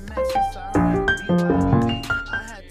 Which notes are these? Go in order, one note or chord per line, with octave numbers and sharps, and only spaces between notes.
C5
G5
A#1
G4
G6
F3
F#1
A#2
F7
F6
G6